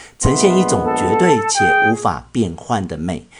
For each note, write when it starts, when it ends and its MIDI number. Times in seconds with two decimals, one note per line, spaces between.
0.23 1.35 34
0.23 1.35 56
0.23 1.35 59
0.23 0.73 76
0.23 0.73 84
0.83 1.49 69
0.83 1.49 81
1.56 2.00 68
1.56 1.90 79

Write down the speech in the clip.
呈现一种绝对且无法变换的美。